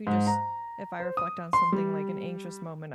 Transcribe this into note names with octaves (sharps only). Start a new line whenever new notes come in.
G#2
A#5
C5
D#6
C6
G3